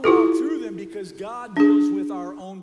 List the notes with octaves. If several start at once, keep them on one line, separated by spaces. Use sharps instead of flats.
E4 F4 G4 A4
D4 G#4